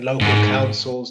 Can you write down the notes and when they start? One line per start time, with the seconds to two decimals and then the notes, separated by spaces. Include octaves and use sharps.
0.21 G#2